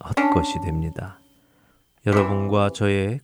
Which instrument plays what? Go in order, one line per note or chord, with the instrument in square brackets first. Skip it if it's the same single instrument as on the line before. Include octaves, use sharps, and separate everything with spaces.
[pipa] C#4 D4
C3 E3